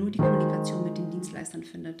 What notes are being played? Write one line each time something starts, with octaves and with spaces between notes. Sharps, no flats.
D#3 G#3 C5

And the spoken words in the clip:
nur die Kommunikation mit den Dienstleistern findet.